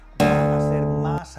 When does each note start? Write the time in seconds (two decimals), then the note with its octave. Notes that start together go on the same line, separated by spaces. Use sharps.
0.20 D2